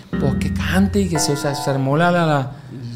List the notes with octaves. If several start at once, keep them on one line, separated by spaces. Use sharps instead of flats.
C2 F2 A#2 G3 A#6
D#4 B4 F5 F#5 A5 B5
D3